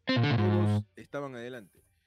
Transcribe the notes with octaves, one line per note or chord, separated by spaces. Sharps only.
C4
A#2
D3
A#2
G#2